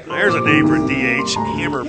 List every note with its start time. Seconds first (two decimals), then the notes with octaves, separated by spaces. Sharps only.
0.10 F3 C6
0.28 A#2 D6
0.46 D#3 D6
0.64 C2
0.82 C3
1.00 A#3
1.18 G3 C6
1.35 D2 A#5
1.53 D3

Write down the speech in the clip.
There's a name for DH, Hammerberg.